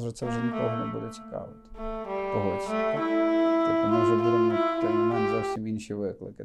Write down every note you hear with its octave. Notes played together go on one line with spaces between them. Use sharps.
A#3
A3
A3
G3
A3
E4
F4
F4
E4
F4
G4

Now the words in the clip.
вже це вже нікого не буде цікавити. Погодься. так. Типу, ми вже будемо на той момент зовсім інші виклики.